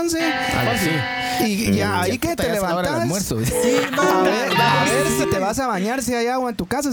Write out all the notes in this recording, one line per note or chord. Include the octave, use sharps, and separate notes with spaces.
B3 C4
G2
D3 A3 B4
F3 C#4 D#4 F#4 C#6
G4 A#5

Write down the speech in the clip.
11, Algo Fácil. así. y ya, ahí que ya te es la hora del levantas. Sí, A ver, a ver si te vas a bañar, si hay agua en tu casa,